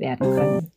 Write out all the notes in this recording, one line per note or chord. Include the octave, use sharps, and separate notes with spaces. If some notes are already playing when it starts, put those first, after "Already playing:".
C3 G3 C4 C5
D5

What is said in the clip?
werden können.